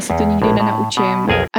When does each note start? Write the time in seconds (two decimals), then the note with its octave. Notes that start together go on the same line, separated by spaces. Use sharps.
0.10 E2
0.42 A#1 A2
0.60 A2
0.97 B2
1.28 B1 F2 G#4 A#4 G#5